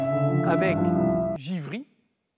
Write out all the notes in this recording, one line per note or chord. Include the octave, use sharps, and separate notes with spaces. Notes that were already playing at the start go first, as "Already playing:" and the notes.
Already playing: C#3 E5
D3
F3
A1
G2
F3
C2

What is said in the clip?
avec Givry,